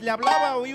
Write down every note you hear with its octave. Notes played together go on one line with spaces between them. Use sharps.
G5 A#5 C#6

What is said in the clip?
le hablaba oí